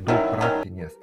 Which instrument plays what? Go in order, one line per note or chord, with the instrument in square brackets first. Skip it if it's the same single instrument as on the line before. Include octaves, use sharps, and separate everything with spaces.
[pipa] D#3 F#3 C#4 [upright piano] E4
[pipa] D#3 F#3 C#4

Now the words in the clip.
daug praktinės,